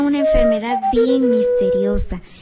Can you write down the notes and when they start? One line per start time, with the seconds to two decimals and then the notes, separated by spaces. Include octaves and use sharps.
0.18 D#5
0.69 G5
0.82 G5
0.95 A#4
1.07 B4
1.20 B4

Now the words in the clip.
una enfermedad bien misteriosa